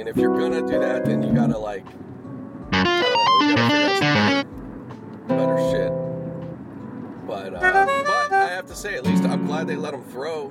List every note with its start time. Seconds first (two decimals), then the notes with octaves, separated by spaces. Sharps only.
0.15 G3 C4 E4 F#4 B4
0.50 B4
0.72 D#4 C5 C#5 D#5
1.05 C#3 A3 D4
1.30 D3 A3 A#3
2.73 F#2
2.85 F4
3.02 B4
3.15 A#5
3.27 C6
3.41 D4
3.56 A#2
3.69 D4
3.88 G4
4.02 D3
4.15 G#2
4.28 C#4
5.29 C3 E3 C4
7.61 F#4
7.74 G4
7.87 C#5
8.04 D5
8.31 G4
9.04 C#3 F3 F#3 A3